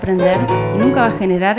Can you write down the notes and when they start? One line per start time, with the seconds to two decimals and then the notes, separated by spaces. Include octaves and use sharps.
0.19 C5 C#5 G#5
0.33 A#2 C#3 F3 A#5
0.48 A2 D3 E3 F#4 B4 A#5
0.80 F#4 C#5